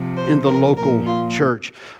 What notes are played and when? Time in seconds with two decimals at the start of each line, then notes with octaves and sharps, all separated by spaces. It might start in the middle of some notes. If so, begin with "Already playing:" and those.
Already playing: C3 F3
0.17 C5
0.47 A#4
0.77 A#2 F3 A#4
1.07 F4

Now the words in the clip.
in the local church.